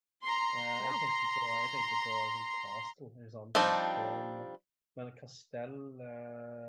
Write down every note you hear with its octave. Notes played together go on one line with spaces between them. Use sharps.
A#5 C6
F3 G3 C4 D4 D#4